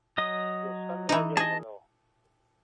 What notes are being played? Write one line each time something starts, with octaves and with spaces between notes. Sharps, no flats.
F#3 D#5 D#6
E3 D#4
G#4 D#5 A5